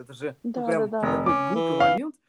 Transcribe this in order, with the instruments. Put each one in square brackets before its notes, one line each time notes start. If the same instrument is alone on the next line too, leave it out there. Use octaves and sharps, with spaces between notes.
[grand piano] F1 [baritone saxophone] D#3
[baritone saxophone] C#4 [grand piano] D6
[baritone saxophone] E3
[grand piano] F5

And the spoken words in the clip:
Это же ну, да, ну, прям да, да. такой глупый момент.